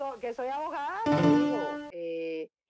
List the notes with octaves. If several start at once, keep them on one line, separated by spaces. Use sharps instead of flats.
D4
D3
F3
D4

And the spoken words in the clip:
que soy abogada, te digo, eh,